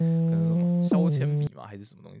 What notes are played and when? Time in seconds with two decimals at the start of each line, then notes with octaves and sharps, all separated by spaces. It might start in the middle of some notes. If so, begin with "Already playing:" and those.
Already playing: E3
0.56 F3
0.91 F3
1.09 D3
1.17 C3
1.24 D3